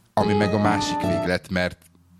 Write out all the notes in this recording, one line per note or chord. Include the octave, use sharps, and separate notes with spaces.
G#4
D#5
D4
E5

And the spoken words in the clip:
Ami meg a másik véglet, mert